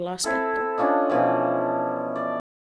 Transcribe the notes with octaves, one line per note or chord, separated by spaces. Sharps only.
C4 E4 A4
C#4 D4 F4 D#5
B2 E3 F3
D5